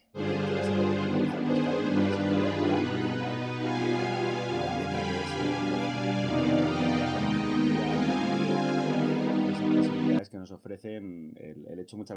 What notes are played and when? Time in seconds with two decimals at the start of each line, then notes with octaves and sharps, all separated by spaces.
0.13 G2 D3 G3 D4 F4 G#4 C5
0.99 D#3 B3 D4
1.43 G#4 C5
1.86 G2 D#3 G3 D4 F4 B4
2.29 G#4
2.72 B2 B3 D#4 B4
3.59 B2 G3 B3 F4 F5 G#5
4.46 F2 D3 G3 F5 G#5
4.89 G5 B5
5.32 B2 G3 D4 F5 G#5
5.75 D5 F5
6.19 F2 C3 D#3 B3 D#4
6.63 D#5 G5
7.05 D#2 D#3 G#3 B3 D#4 D#5 G5
7.92 D3 G3 C4 F4 F5 G#5
8.79 D#3 G3 B3 D#4